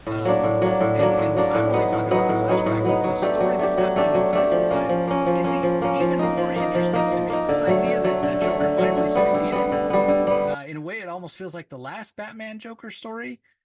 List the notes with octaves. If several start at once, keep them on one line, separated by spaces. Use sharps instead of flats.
A2
F#3 A#3 D4
A2
F#3 A#3 D4
A2
F#3 A#3 D4
A2
F#3 A#3 D4
A2
F#3 B3 D#4
A2
F#3 B3 D#4
A2
F#3 B3 D#4
A2
F#3 B3 D#4
F#3
A3 D4 G4
F#3
A3 D4 G4
F#3
A3 D4 G4
F#3
A3 D4 G4
F3
A#3 C#4
F3
A#3 C#4
F3
A#3 C#4
F3
A#3 C#4
F3
A#3 D#4
F3
A#3 D#4
F3
A#3 D#4
F3
A#3 D#4
D3
F#3 A3
D3
F#3 A3
D3
F#3 A3
D3
F#3 A3
D3
G3 B3
D3
G3 B3
D3
G3 B3
D3
G3 B3